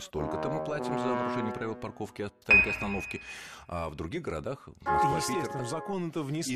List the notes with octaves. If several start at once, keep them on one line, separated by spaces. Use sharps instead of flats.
D#2
B2
D#7
C#4 F4 G#4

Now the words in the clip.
столько-то мы платим за нарушение правил парковки, стоянки, остановки, а в других городах Москва, Естественно, Питер... закон это внесли.